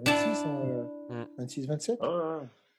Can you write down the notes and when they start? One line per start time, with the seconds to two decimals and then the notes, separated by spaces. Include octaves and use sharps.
0.06 D4 E4 A5